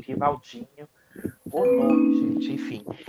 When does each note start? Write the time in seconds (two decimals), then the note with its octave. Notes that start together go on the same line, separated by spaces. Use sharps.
1.57 B4
1.65 C4
1.73 A#3
1.82 D#4
1.90 C#4